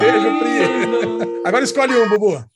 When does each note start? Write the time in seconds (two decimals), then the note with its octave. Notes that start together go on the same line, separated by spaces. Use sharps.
0.01 E4 G5 D#6
0.60 F4 A4 A#4 C5
1.88 A#5 C#6 D#6 G#6 A#6